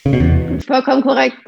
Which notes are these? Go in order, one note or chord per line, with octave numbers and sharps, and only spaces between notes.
C#3
B2
E2